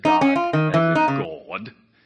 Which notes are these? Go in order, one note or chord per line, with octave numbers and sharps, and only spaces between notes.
D#4
C#4
F4
D#3
E3
D#4
C#3